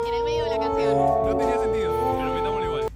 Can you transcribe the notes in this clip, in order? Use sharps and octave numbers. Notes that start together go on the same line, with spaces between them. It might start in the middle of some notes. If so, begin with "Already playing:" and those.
Already playing: A#4
A#2
A3
A#4
C#4 A4
C#3
A3 F#4
C#3
F#4
C4 A4
A#2
A#2
C4
C3 A4
C3
C3